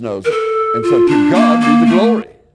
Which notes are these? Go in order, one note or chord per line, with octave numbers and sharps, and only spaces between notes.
A#4
A4
F4
D4
A#3
A#3
A3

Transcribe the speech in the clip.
knows it. And so to God be the glory.